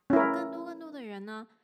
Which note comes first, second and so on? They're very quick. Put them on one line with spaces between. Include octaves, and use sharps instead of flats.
C#4 E4 A#4